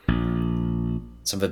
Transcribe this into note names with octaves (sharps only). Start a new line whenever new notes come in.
A#1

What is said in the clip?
Jetzt haben wir